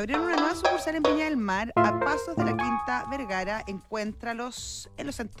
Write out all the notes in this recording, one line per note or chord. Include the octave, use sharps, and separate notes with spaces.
A3
E4 G4
C#5 D#5 G5
B4 C#5 D#5
A2 F4 E5 C6
A#4 C5
A2 F4 D6
G#5 C#6 D#6